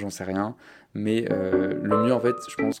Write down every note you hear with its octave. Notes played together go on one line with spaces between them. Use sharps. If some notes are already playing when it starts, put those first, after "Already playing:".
C4 C#5
C4 D4 F#4 D5 F#6
A4 B4 D5 C6 D6 E6
D#6
C#4 A4 B6 D7